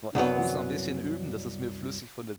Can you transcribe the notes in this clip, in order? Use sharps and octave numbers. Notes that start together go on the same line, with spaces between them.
C2 F#2 F#3 B3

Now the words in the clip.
Wort. Ja, ich muss noch ein bisschen üben, dass es mir flüssig von der